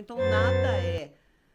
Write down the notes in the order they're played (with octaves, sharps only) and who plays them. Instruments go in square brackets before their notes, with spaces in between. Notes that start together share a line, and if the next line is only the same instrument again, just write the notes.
[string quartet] F#2 B3 A6 [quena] C5